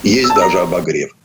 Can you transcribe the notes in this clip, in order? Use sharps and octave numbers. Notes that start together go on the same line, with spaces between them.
E6
A5
E6
A#5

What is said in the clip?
Есть даже обогрев.